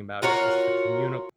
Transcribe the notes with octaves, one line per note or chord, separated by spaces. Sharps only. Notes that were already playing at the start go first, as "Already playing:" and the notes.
F4 F#4 A#4 C#5